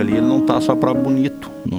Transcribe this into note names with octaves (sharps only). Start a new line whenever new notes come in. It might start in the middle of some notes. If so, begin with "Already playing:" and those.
Already playing: G#3 A#3
D#4
D#4
C#4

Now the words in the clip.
ali ele não está só para bonito no